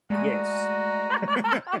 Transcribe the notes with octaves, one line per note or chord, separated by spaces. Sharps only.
G#3 A3 F#4 D5 A#5 D#7